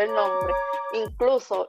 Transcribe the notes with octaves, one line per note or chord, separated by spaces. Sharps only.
C#5 A#5 D6